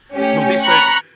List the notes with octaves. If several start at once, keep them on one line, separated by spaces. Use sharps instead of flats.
A3 C#4 G4
A#5 B5 C#6 F#6